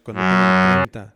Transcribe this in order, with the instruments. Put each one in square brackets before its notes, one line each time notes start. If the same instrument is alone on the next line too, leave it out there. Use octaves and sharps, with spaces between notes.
[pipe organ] F#2